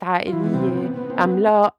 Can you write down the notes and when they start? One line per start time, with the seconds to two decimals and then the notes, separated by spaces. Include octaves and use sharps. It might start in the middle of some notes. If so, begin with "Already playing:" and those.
0.27 F4
0.32 E3 E4
0.44 B3
0.54 C3 C4
0.76 B3
0.97 B3
1.10 C4
1.19 B3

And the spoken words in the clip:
عائلية أم لا